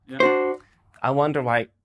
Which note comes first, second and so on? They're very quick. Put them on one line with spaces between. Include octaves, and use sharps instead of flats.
C5 F#4 D4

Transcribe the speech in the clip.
Yeah. I wonder why